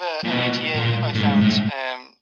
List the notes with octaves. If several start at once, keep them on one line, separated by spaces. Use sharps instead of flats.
A#2
B2
A#2
A2
G#2
A2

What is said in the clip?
a, an ETA. I found um,